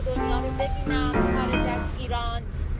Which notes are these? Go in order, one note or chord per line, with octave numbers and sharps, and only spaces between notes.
C4 G4 A4
G5
D3 G6
B1 A2 F3 F#3
G#1 G#2 F3 D#4 D#7 G7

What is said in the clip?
دنیا رو ببینم. خارج از ایران